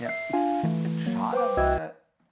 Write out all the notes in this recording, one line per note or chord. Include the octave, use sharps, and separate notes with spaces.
E5 C7
D4 F4 F5 G#5
E3 A3
F#3 A#3
B4 C5 G5 D6
C2 F#4 D#5 G5 E6 G#6